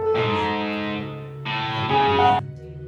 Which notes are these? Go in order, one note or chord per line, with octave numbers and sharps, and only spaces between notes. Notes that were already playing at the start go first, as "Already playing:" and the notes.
Already playing: A4
G#2
A2
C#3 G#4
F#5